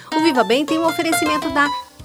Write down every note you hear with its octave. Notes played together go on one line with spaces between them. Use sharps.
D#4
A5
C#5
F5
F5
C5
E4
B5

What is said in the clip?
O Viva Bem tem um oferecimento da